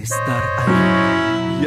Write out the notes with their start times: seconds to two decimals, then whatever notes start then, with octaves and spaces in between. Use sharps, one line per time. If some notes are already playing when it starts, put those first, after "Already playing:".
0.11 C5 C#5 D#5
0.67 F#3 C#4 E4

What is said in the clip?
estar ahí. Y